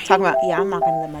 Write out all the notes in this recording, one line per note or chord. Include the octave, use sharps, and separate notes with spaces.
G4
E5 G5
G4
E5 G5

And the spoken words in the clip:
Talking about, yeah, I'm not gonna let my